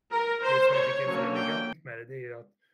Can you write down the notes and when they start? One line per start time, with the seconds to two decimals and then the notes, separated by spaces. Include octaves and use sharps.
0.10 A#4
0.42 C5
0.73 C#5
1.03 D3 F#3 A#3 C#4
1.35 G5